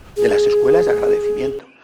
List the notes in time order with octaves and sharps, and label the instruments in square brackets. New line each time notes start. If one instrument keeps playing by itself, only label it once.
[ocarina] G#4